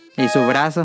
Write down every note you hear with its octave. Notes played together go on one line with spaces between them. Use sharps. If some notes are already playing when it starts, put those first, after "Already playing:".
D#5 G#5